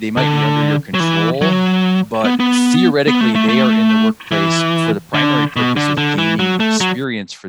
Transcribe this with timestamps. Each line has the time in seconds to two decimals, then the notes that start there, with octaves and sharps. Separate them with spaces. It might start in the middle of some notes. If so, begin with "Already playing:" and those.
0.17 D3
0.94 F#3
1.00 E3
1.41 F#3
2.25 B3
2.40 B3
3.08 B3
3.21 A3
3.35 A3
3.48 A3
4.31 E3
5.14 D3
5.56 B2
5.76 D3
5.97 D3
6.18 E3
6.39 F#3
6.60 A3
6.80 F#3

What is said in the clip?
They might be under your control, but theoretically they are in the workplace for the primary purpose of gaining experience for